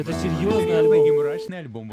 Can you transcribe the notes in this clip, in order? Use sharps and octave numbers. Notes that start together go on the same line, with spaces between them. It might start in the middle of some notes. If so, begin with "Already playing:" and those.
E2
A4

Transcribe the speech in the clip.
Это и- серьезный серьезный альбом. и мрачный альбом.